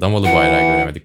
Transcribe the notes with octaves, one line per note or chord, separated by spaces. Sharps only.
E3 F#5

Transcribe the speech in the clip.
Damalı bayrağı göremedik.